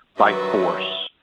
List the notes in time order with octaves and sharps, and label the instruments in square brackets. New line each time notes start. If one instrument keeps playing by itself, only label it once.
[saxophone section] G2 D#3 F#3 [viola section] B4 E5